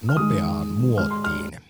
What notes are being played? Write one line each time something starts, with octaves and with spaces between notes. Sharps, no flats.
F6
G#2 D#3 G#3 D#6
G#2 G#3 F6
C6
F6